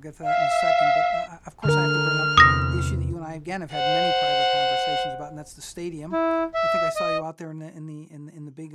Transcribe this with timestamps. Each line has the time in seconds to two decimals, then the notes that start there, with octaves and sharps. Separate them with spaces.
0.23 E5 F5
1.65 D3 A#4 F6
2.37 E2 C3 D#6 A#6
3.73 C5 F#5
6.12 E4
6.54 E5
6.96 D#5